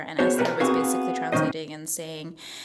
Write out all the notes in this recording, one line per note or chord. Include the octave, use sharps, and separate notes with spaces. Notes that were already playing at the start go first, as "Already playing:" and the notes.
B3 F#4 G#4 C5 C#5
A#4 B4 C#5 F#5 A5 A#5
B3 C4 F#4 G#4 B4 F5
D#3 A3 C#4 C5 D#5